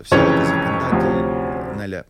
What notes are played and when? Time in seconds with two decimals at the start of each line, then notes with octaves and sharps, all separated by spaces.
0.12 F1 F2 C#3 E3 C#4 C#5
0.92 D2 C3 F3